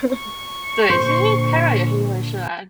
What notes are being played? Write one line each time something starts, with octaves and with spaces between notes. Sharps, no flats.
C#6
A#2 D3 C5